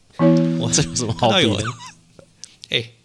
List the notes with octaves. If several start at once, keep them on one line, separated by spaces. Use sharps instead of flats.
E3 B3 E4 C#5